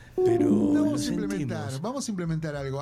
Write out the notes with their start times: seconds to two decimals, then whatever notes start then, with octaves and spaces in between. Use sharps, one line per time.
0.18 F#4
0.29 F4
0.40 D4
0.50 G#3
0.61 D4